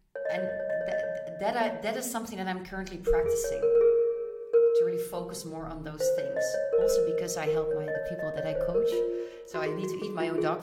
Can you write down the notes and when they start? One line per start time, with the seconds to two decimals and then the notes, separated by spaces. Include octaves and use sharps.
0.15 C#5
0.25 D#5
0.38 C#5
0.49 D#5
0.60 C#5
0.70 D#5
0.81 C#5
0.92 D#5
1.03 C#5
1.61 C#5
3.07 A#4
3.26 G#4
3.44 C#5
3.62 A#4
3.75 A#4
3.81 G#4
4.53 A#4
6.00 C5
6.18 C#5
6.36 D#5
6.54 C#5
6.73 A#4
6.81 C5
6.89 A#4
7.46 A#4
7.71 C#5
7.88 D#5
7.95 C#5
8.19 D#5
8.37 C#5
8.50 C#5
8.55 C5
8.74 A#4
8.92 F4
9.54 F#4
9.66 G#4
9.84 F#4
10.02 G#4
10.20 F4
10.38 G#4